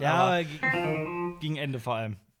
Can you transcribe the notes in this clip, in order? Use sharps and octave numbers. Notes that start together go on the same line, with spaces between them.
C4
F3
D#3
D#3
F3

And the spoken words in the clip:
Ja, aber aber gegen, Ende vor allem.